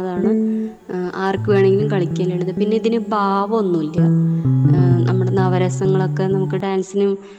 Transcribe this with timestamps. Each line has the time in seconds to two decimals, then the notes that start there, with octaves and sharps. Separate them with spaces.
0.17 G3
0.24 A3
1.37 A2
1.49 B2
1.80 D3
2.11 E3
2.57 G3
3.98 E3
4.45 C3
4.65 D3
4.78 C3
4.91 B2
5.38 C3
5.85 D3
6.31 D3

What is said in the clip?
അതാണ്. ആർക്ക് വേണമെങ്കിലും കളിക്കാൻ ലളിതം പിന്നെ ഇതിന് ഭാവമൊന്നുമില്ല. നമ്മുടെ നവരസങ്ങളൊക്കെ നമുക്ക് ഡാൻസിനും